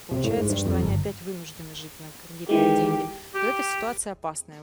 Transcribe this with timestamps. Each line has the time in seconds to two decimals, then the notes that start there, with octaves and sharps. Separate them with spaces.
0.11 C3
0.24 A2
0.38 G#2
0.50 G2
0.66 F2
0.81 G1
2.49 D#3 E3 G#3 G4
3.35 G4